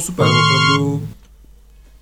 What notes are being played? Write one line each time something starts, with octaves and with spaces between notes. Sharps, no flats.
A2 D#3 C6 C#6 F6